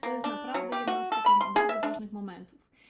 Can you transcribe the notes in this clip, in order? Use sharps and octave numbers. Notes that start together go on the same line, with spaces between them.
A#3
D4
F#3
G4
F#4
A4
B5
C6
G#4
E5
D4